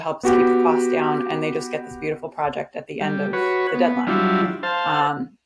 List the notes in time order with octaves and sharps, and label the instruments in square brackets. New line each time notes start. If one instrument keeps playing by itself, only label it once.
[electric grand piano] B3 F#4 G4
[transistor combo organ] G3
F#4 B4 C#5
B3
F#3 G3 D4 E4 F4
C5 F5 A5